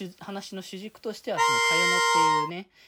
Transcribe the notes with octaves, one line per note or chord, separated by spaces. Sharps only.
A#4 A#5 C6